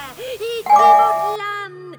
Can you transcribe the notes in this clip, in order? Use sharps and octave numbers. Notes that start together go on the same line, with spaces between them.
D5 E5 F#5 G#5 D6